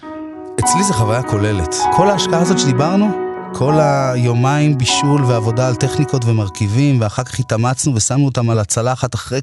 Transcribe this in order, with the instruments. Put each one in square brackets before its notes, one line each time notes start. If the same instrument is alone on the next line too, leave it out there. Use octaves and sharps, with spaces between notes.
[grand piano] D#4
F#4
[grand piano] B3 [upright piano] F#5 B5
[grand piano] F#4
D#4
F#4
[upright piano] G#5
[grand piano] F#4 [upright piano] F#5 B5
[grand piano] F#3
B3
D#4
F#4
F#3
[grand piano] B3 [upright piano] D#5 G#5
[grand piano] D#4
F#4
B2
[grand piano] C#4 [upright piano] F#5 B5
[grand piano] F#4
D#4
F#4